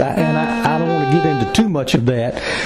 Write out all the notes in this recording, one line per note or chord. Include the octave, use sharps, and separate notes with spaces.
A#3
G4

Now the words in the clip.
I, and I, I don't want to get into too much of that,